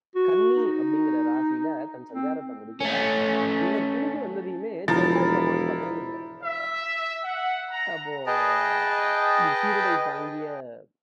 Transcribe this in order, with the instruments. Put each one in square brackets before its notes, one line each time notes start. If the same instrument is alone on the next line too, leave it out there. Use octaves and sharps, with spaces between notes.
[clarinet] F#4
D#4
C4
[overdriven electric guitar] A3 C#4
[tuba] E1 [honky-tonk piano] F3 [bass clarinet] E4 [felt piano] A#5 A6
[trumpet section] E5
F#5
A#5
[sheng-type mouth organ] G#4 B4 D#5 G5 A5